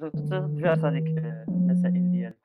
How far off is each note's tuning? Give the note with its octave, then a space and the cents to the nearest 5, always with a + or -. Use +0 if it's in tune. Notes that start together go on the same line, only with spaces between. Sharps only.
D3 +15
D#3 +45
F3 +45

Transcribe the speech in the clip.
verse هذيك المسائل ديالك